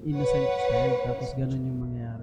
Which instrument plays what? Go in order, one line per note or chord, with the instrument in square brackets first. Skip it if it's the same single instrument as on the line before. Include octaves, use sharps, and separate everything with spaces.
[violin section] B4 C#5 F#5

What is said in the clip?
innocent child tapos ganun yung mangyayari